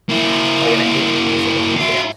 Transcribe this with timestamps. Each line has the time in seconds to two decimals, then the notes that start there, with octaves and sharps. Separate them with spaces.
0.10 A#3 E4
1.77 E4 F5